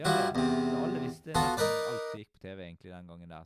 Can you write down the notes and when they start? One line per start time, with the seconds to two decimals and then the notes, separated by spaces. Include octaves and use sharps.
0.05 F3 G3 E4 F#4
0.35 E2 C3
1.35 B3 F4 F#4 A4
1.57 D#4 A#4 B4 D5